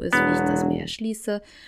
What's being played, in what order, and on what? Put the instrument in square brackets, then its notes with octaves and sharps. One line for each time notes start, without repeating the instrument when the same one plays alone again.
[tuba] E1 [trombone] F#3 [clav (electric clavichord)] B3 [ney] D4